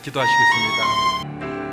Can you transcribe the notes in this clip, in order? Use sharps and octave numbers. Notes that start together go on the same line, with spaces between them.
A#5
C#6
C6